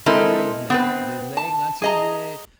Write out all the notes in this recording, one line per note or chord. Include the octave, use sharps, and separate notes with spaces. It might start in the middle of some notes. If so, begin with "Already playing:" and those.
G#3 C4 E4 A4 A#4 D#5
B3 C4 B4
A5
G#4 D#5 A#5